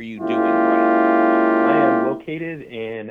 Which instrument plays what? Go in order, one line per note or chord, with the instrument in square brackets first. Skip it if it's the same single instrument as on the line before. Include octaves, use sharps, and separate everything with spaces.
[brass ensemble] G#3 A#3 C#4 E4 F4 G4